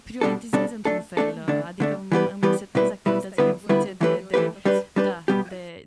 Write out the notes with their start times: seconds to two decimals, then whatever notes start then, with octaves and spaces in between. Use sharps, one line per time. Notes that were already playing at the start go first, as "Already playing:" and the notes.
0.21 B2 G3 D4 A4
0.53 B2 G3 D4 A4
0.85 A3 D4 A4
1.17 A3 D4 A4
1.48 D3 A3 D4
1.80 D3 A3 D4
2.12 E3 G3 B3 G4 B4
2.43 E3 G3 B3 G4 B4
2.75 B2 G3 E4 B4
3.06 B2 G3 E4 B4
3.38 D3 G3 B3 E4 B4
3.69 D3 G3 B3 E4 B4
4.01 E3 A3 G4 B4
4.34 E3 A3 G4 B4
4.65 G3 D4 G4 B4
4.96 G3 D4 G4 B4
5.28 B2 G3 B3 G4